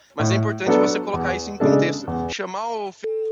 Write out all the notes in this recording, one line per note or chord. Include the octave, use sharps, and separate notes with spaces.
A2
F#3 B3 D4 A4
E2
C#3 G#3 D4 A4
E2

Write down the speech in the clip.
Mas é importante você colocar isso em contexto. Chamar o f...